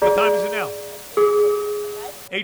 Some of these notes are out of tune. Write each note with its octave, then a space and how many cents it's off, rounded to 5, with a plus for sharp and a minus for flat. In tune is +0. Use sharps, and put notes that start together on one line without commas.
G#4 +0 D5 +0 A#5 +30
G#4 +0 D#6 +35